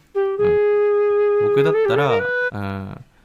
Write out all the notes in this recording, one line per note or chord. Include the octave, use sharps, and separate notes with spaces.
G4
G#4
A4
G4
A4
A#4
B4